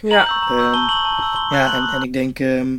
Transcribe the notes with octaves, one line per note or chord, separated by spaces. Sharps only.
A#5 F#7
C#6 E6 G6
A#5
C#6 E6 G6
A5 G7
C#6 E6 F#7
A5
C#6 E6
C6 G7
D#6 F#6
C6 F#7
D#6 F#6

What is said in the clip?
ja, Ehm, ja, en, en ik denk